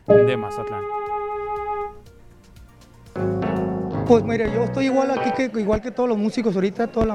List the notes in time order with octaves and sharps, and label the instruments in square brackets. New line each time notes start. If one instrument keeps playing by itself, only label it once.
[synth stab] A#1 G#3 [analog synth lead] G#4
[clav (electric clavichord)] G#1 F#3
G#1 F#2 A3 C#5
G#1 D#2 G#2 C#3
B1 C#4
B3
G4 A4 B4 C#5 D#5 G5